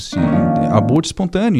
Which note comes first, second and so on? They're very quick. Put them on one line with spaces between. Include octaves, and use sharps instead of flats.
D4 D#3 A#2 C#4 F3